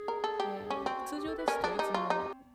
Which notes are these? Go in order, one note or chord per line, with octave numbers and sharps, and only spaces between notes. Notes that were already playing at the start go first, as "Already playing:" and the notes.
Already playing: G#4
A#4
A4
G4
A4
C#4 G#4
G4
C4 F#4
G4
A4
B4
C#4 A#4
D4 G#4
D#4 G4
F4 F#4
D#4 G4